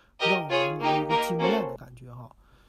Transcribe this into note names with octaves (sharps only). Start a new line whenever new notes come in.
G4 A#4 D#5
F4 G#4 C#5
A#3 D#4 G4
A#3 D#4 G4 A#4
A#3 C#4 F#4 A4 C5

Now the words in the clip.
让我们来一个惊艳的感觉哈。